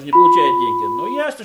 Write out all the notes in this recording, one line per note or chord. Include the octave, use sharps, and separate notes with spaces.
F4 B5